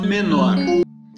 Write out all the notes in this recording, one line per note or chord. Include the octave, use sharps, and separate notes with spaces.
G#3
F#3
C#4
F4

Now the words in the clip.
menor.